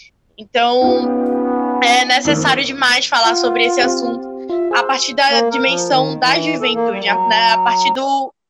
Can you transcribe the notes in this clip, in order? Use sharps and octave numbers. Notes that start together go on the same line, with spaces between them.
B3 C#4 D#4 F4 G4
F2 D#3 A#3
F4 F#5
C4 G4
F4 E5
G#4 C5 E6
A#3
A#4
F3
D#3
E3
A4
A#3
G3
F#3